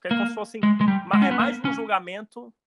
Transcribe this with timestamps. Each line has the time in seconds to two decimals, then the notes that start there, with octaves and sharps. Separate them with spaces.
0.11 A#3
0.63 G#3
0.81 G#3
0.88 G3
1.13 G#3
1.22 C#4
1.31 B3
1.39 A#3
1.65 C#4